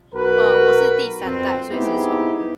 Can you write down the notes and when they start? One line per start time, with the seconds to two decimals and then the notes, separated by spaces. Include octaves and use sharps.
0.13 B1 F#4 A#4 B4
1.23 F2 C4
1.71 B3 C4 D#4 E4 G4 G#4